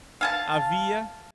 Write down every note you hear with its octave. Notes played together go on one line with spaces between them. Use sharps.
F5 G#5 A5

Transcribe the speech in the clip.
havia